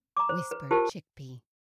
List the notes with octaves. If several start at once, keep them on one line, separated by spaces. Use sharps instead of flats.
A#5 D6
C5
B4
F4 G4 A#4 C5 A5